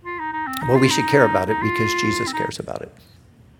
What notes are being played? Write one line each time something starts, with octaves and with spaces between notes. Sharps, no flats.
F4
D#4
D#4
C4
D#4
F4
D#4
D#4
F4
C4
D#4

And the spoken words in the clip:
Well, we should care about it because Jesus cares about it.